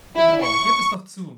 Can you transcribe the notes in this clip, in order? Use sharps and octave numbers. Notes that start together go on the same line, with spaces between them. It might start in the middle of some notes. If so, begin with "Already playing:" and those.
E4
C#6